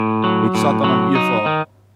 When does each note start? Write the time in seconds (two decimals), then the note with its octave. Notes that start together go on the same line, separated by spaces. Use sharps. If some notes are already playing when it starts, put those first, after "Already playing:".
Already playing: A2
0.24 F#3
0.55 A2
0.84 F#3
1.15 D#4
1.46 D#3